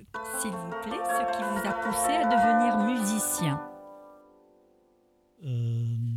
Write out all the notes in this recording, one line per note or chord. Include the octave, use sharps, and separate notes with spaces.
A3 B4
C4
A3
A3 A#4
F3 D5
A3 C#5
A3 C5
A3 B4
A#4
A3 B4
F3 A#4
F3 A4
F3 B4
A#4
B4
D4
B3
B3
G3
G3
D4